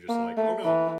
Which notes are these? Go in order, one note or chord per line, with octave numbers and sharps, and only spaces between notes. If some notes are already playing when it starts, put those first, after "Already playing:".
A#3
A3
E3